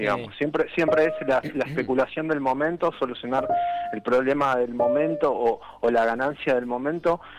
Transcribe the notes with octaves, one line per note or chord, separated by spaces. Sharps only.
D#5
D#5
F5
D5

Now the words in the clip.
digamos. Siempre siempre es la, la especulación del momento, solucionar el problema del momento o, o la ganancia del momento,